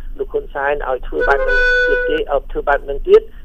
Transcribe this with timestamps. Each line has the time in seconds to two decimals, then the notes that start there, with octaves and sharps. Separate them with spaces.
1.19 B4
1.28 G#4
1.37 C5
1.47 B4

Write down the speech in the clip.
លោកហ៊ុនសែនឲ្យធ្វើបែបនឹងទៀតទេឲ្យធ្វើបែបនឹងទៀត